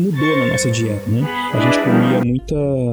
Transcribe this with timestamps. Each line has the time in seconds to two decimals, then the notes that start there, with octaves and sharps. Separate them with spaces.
0.16 A#4 C5 C#6 A6
0.54 G2
1.21 B3 G#4 B5
1.54 D4 E4 G#4 B4 D5 D#5
1.88 C#2 G2 B2 D#3 F3 G3